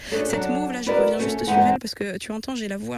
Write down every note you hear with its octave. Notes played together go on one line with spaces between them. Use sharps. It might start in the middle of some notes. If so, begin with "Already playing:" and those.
A3 C#4 D4 G#4 A4 C#5
F#3 G3 D4
E4 F#4 A#4 B4 D5 D#5
A3 C#4 A4
E2 G2 G#3 D#4 E4 F#5